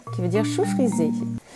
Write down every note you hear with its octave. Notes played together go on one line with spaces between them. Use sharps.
A#2
D4
G3
A#3
A#2